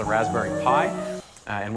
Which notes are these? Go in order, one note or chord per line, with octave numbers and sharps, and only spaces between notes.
D#3 G#5
F#5
F#2
C#5
D#3 D5
F#3 D5
E5
F#3
D#5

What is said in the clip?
a Raspberry Pi, uh, and